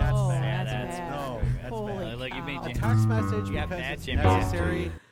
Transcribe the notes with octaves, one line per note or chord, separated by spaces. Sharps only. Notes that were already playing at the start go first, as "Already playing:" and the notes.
C3
B2
B2
B2
A2
G2
E2
E2
F#2
F#2
E2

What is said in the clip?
that's bad. Yeah, that's, that's bad. No, that's Holy bad. Like, you made a text message You because it's Jimmy after necessary.